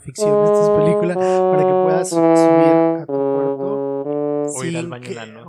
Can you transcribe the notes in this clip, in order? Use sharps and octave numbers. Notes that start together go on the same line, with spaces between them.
G#3
F#3
E3
C#3
C#3
D3